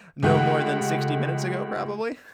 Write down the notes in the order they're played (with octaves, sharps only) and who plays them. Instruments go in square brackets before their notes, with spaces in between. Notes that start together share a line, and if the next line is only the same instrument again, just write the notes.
[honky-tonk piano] C#2 A3 G4 F#5